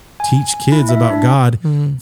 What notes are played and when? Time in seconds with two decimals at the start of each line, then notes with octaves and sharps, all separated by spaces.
0.20 G#5
0.72 E4
0.89 E5
1.10 D4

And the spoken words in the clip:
teach kids about God mm.